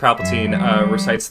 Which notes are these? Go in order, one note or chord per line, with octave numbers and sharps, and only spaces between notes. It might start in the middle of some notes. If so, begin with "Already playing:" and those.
F#2 E5
F3 G3